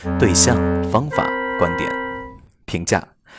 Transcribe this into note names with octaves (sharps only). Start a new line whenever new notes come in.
F2 F#3
C4 A#4 C5 B5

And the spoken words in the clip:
对象、方法、观点。评价：